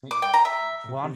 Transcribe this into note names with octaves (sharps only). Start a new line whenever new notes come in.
D6
G5
A#5
E5